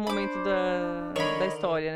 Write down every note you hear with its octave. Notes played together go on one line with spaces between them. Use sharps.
D4 C5 B5 D6
D3 D#3 C#5 D#5 B5